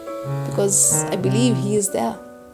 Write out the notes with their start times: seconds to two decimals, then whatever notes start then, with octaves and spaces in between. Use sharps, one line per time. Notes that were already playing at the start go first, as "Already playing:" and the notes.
0.25 C#3
0.90 D#3
1.22 C3